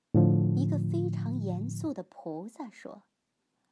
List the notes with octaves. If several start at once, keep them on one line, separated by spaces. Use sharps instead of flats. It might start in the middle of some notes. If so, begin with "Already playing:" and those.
A2 D3 F3